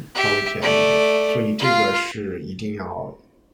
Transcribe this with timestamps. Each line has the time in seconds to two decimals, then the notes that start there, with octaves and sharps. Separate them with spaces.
0.15 G4 E5
0.62 A3 D5
1.60 F4 F5